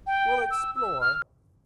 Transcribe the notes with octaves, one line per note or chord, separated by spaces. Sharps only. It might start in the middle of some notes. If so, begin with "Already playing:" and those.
G5
E6
E6
F6